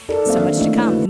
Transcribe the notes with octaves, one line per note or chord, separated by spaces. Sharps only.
D#4 G4 A4 A#4 D5
F#3 A#3 C4 C5 E5 F5
D#3 D4
E3 A3 A#3 C#4 E4 D#5
B4 C#5
D3 F#4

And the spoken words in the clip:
So much to come in